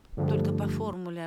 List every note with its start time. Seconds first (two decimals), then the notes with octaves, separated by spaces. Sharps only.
0.17 G2 D3 F3 G3 A3